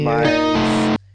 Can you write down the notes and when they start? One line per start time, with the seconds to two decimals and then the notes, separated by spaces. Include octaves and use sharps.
0.25 D#4
0.55 A3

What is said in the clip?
É. Mas